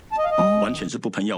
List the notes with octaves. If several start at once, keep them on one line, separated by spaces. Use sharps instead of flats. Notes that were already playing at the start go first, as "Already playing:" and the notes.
A5
D#5
F5
D#5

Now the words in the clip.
哦，完全是不喷药。